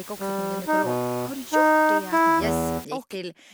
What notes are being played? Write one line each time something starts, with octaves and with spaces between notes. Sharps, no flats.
G3
D#4
B2
D#4
E4
E2